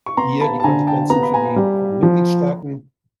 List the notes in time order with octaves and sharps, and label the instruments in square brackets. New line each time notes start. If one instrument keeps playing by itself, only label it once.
[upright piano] C#6
[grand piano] B3 [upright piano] A#5 C6
[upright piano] A5 B5
A5
[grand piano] D3 [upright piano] G#5 A#5
[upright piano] G5 A5
[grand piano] B3 [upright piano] A#5
[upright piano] B5
G#5 A#5
[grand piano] G3
F3